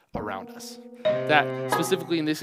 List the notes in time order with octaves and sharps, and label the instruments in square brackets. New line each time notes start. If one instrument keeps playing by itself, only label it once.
[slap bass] A#3 B3
[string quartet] C3 [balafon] D#5
[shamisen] F#3 G#4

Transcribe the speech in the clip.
around us. That specifically in this